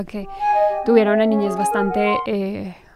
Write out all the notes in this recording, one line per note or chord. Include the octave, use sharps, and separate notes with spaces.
G4
G#5
D#5
G4
C4
E5
C#4
G#4
G#5
A#4
F#5
C6